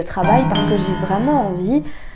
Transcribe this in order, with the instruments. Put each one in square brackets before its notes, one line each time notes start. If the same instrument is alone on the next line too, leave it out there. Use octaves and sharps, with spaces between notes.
[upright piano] G1 G5 A#5 [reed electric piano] D#3 E3 G3
[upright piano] G2 G#3 G7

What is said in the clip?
travaille, parce que j'ai vraiment envie